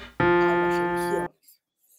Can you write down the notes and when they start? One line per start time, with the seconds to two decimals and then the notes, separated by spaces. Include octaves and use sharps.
0.20 F3